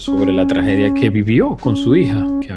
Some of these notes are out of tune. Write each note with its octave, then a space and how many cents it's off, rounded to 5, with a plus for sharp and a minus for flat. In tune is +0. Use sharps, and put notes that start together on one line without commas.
C#4 -5
C#4 +10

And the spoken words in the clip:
sobre la tragedia que vivió con su hija, que